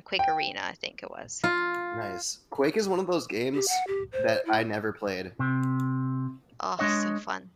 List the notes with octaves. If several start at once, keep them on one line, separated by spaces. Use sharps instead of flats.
G5
F4
G4
F#5
G4
C5
E4
C3
G#3 D4 C#5 D#5